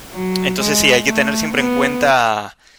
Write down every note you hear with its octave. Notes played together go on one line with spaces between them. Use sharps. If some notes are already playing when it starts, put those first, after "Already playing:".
F#3
G#3
A3
B3